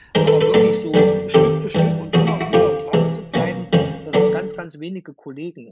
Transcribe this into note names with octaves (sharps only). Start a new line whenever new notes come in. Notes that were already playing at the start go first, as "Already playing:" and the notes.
G2 D#3 G#3 A#4 C5
A4 B4
A4 B4
A2 F#3 B3 D4 A4 B4
F#2 D3 G3 B3 D4
F2 C3 D#3 G4 A4
G2 E3 G3
E2 C3 F3 F#4 G#4
E4 F#4
E4 F#4
F2 D3 F3 F4 G4
C3 E3 G#3
B2 F#3 A#3 C#4
F2 C#3 F3 G#3
D3 F#3 B3 D4